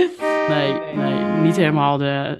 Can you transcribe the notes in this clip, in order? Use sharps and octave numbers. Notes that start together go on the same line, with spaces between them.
D#4 G4
G#3 F4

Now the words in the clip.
Nee, Nee. nee, niet helemaal de...